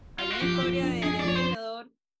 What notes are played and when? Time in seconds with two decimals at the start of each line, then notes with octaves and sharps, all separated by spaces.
0.19 F4
0.31 F#4
0.41 F3 G4
0.62 F3
0.83 D4
1.03 D4 G#4
1.20 D5
1.24 F3 C#5
1.35 C5